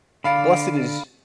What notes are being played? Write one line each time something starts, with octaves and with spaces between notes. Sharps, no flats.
D3 D5 F5 B5